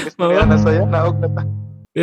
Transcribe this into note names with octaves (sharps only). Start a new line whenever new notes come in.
G#2 D3